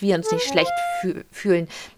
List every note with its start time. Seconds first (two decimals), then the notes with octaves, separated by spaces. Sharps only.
0.24 A4
0.35 B4
0.45 C#4
0.55 C5
0.65 F5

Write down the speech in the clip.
wir uns nicht schlecht fühlen,